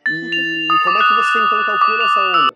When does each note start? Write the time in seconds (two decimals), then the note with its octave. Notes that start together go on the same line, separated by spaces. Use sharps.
0.06 A6
0.32 F7
0.70 D#6
0.87 D6
1.01 F#6
1.81 D6
2.01 F7
2.34 E6